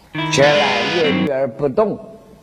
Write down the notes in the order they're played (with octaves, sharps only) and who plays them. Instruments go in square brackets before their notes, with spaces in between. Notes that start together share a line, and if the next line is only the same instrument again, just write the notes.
[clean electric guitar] D#3 E4
[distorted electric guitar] B3 F4
[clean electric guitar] G#3
G2 F#3 C4